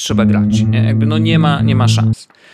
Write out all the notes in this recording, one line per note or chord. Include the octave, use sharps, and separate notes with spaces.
G#2
A2
E3
A2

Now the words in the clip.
trzeba grać. Nie? Jakby no nie ma, nie ma szans.